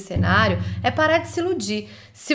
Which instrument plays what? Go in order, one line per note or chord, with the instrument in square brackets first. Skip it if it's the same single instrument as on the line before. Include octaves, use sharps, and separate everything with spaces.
[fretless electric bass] F#2 A2 F3 F#3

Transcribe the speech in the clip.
cenário, é parar de se iludir. Se